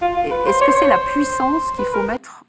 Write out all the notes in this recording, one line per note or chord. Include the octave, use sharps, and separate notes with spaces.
F4
F4
B4
C5
C#5
C5
C#5
C5
B4
A#4